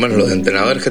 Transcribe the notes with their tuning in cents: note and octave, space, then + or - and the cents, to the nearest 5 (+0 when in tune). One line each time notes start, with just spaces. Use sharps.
G3 +0 C#4 +0 F#4 +5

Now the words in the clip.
menos los entrenadores que